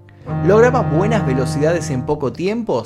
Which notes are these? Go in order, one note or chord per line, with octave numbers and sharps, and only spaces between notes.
F1 D#3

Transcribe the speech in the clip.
¿Lograba buenas velocidades en poco tiempo?